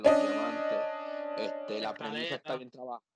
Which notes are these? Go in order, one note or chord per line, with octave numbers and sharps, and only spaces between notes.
C#4 D4 D#5